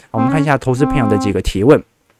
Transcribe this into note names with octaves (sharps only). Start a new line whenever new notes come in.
C4
C#4
C4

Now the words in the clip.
我们看一下投资朋友的几个提问。